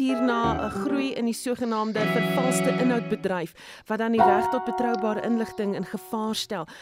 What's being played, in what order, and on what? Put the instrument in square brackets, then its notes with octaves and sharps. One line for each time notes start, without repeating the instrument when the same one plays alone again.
[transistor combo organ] G#4 E5
G4 G#4 A#4
D#2 C#4 E4 F4 F#5 G5
E6
G3 G4
A#3 D4 G4
[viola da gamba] E3 F#3 C#4
[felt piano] F#4 F5 F#5 A#5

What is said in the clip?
hier na 'n groei in die sogenaamde vervalste inhoudbedryf wat dan die reg tot betroubare inligting in gevaar stel.